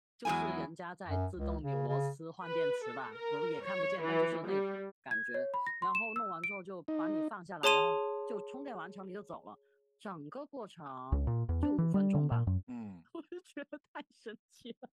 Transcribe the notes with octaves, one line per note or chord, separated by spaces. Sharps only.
E2 F#3 G#3 E4 G#5
F#2
C#2
C#3
C#3
B4
A4
A#4
C#5
E3
G3
G#6
C#5
B5
A#6
C6
E7
E6
D7
D#4
G#4 C#5 A5 C6 D#7 F7
C#2
A#2
E2
D4
E3
G3
D3
A#2
F#2